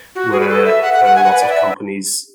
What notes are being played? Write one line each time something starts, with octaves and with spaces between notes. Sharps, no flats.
F#4
G#4
B4
A4
E5
F#5
F#5
F#5
G#5
F#5
B4
D5
E5